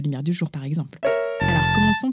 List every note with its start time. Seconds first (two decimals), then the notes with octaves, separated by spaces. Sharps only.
1.03 A#4 C#5 E5
1.41 F1 A5